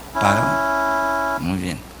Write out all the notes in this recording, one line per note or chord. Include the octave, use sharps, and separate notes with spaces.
C#4 E4